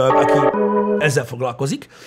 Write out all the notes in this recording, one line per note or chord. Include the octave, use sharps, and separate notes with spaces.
D4 G4 A4 C#5 D#5
G#3 B4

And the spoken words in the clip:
aki ezzel foglalkozik,